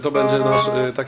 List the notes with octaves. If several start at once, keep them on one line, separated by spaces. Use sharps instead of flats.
G#3 D6
G#3
C#6
G#3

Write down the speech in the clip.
to będzie nasz, y, tak